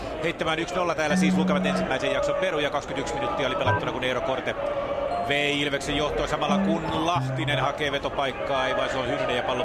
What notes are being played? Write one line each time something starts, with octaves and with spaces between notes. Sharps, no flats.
F#3
E4 G#5
G#2 G#4 B5 G6
F5
G3
A5
C3